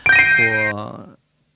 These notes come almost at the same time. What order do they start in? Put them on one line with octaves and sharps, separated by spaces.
D7 G6 A#6 D#7 C7